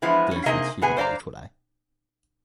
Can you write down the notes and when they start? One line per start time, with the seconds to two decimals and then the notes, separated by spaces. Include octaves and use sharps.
0.02 E3 F3 G#3 B3 E4
0.31 G3 C#4
0.46 C3 A#3 D#4 G#4 D#5
0.82 A2 C3 B3 G#4 G#5
0.97 C5 D5 D#5 F5 A#5